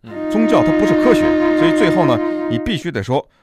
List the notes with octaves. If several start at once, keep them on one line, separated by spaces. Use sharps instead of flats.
D#4 F4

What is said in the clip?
嗯，宗教它不是科学，所以最后呢，你必须得说。